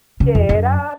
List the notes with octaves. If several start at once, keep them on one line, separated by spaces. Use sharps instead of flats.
C#3
F2
F#2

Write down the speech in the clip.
que era